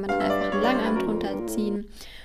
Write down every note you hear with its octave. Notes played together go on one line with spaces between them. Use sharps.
G2 F5
E5
D5
D5
G2 C#5
D5
C5
B4
F#2 A#4
E2
F2
G2
A#2
A2
A#2